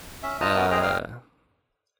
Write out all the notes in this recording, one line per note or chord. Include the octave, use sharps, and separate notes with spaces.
C#4 E5
F4 D#5 A5 A#5 D#6
B3 C#4 A#4
G#4 C5 D#5 G5 A#5
F5 G5 F6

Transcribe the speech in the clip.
eh,